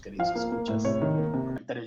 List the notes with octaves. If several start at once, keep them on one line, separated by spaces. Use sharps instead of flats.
F3 F5
A#3
A#3
A2
C3 C#5
D#3
A#3
C3